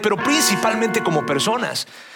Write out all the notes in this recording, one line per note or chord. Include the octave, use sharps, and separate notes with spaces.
A#3 F4 F#4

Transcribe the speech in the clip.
pero principalmente como personas.